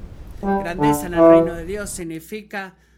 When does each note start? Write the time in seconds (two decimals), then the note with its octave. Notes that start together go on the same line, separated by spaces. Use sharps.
0.43 G3
0.79 D3
1.15 E3